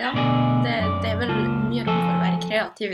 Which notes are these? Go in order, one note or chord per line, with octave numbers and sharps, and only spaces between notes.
D2 B2 D3 D5 D#5 G#5
F#2 D5
C#2 A#3 F4 A5
F3 A4 G#5 A5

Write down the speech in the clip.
Ja. Det, det, er vel mye rom for å være kreativ